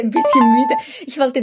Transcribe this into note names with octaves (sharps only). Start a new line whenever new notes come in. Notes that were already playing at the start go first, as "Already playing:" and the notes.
A5
D5
C6
A5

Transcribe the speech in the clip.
ein bisschen müde. Ich wollte